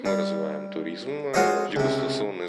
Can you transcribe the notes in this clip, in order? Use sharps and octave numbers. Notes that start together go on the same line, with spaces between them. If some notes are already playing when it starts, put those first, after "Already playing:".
G3
G#3 F4 F#4 C5 C#5 D#5
C#2 C3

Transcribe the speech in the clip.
Мы развиваем туризм. Дегустационный